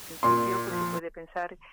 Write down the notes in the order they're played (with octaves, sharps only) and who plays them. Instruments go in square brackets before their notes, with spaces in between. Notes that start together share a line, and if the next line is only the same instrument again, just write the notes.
[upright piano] A#2 C6
F3